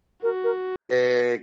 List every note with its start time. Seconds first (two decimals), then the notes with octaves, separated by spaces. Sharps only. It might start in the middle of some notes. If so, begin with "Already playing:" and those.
0.23 F#4 A#4
0.44 A#4